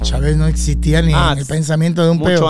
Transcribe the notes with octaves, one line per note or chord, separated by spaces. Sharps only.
A#1